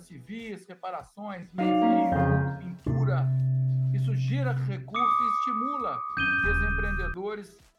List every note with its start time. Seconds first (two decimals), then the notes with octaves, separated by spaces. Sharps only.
1.58 F#3 D#4 D5 F5
1.82 A#3 C#4
2.12 F2 C#3 F4 G6
2.86 C3 D4
4.95 D6 D#6 C#7
6.17 F#2 C4 G6 D#7 G7
6.44 D#1 C#3